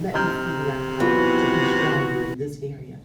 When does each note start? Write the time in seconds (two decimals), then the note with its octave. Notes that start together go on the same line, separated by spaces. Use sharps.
0.14 C3 A#5 F6 G6
1.00 E3 F#3 B3 F4 F#4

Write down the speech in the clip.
Let me figure out how to be stronger in this area.